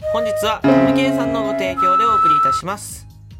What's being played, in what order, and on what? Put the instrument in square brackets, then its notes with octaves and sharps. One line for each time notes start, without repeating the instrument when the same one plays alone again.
[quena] D#5
[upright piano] C#3 C4 [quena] E5
[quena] E5
E6